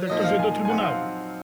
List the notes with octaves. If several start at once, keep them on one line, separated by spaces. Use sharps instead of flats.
A#2 F3 A#3 D#4 D#5
F5
G#5
G#5
F#2 F3 C4 D#4 F#5
F5